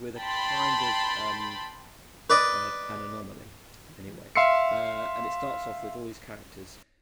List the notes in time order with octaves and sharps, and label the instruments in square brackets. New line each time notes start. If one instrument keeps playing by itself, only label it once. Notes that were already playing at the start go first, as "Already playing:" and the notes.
[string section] G5 A5 B5 C6
[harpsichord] B4 D5 D#5
[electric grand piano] E5 F5 C6 E6 C7 C#7